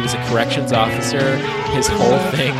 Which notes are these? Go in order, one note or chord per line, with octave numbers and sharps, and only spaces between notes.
B2 B3
D4
C#4
C4
B3
A#2 A#3
A#2 A#3
B2 B3
D3 D4
G#4
A4
G#4
A4
G#4
A4
G#3 G#4
F#3 F#4
F#4